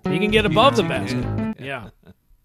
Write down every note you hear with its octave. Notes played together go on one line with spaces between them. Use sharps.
F#3
F1
D#3
A#2
E3
G2
B2
G#1
A3